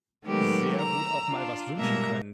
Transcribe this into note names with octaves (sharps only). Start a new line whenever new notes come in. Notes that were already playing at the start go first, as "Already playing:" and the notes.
D#3 F#3 G#3 A3 B3 G4
A#5 E6
D4 F4
B2 G3 G#3 A#3 E5 A#5